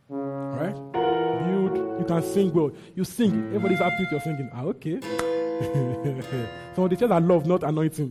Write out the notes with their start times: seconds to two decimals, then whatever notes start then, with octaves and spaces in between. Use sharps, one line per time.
0.10 C#3
0.94 E3 F4 A#4 F#5
1.66 A2 F#4
3.22 A2
3.61 F5
5.02 E3 A3 F4 B4
6.22 E2 F4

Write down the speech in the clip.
All right? Build. You can sing well. You sing. Everybody's happy with your singing. Ah, okay. Some of the tears are love, not anointing.